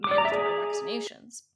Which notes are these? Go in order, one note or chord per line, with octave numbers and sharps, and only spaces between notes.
D6
D5
A#5
E5
G#4